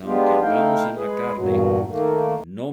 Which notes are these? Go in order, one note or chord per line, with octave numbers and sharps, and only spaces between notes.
G#3 B3 D4 F4 G4
A3 D#4 E4 F5 G5
G#3 G#4 B4
E2 G2 A#2 F#3
D#3 A3 A#3